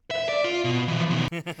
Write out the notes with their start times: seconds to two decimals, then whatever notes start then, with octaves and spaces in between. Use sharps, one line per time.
0.11 E5
0.29 D5
0.44 F4
0.64 B2
0.88 E3 F3
1.10 B2 D#3